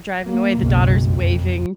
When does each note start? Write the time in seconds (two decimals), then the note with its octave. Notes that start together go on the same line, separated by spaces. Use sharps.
0.24 A#3
0.59 F#1 B1
1.06 F2 F3